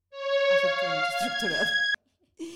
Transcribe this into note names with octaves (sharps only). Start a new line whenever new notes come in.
C#5
F5
G#6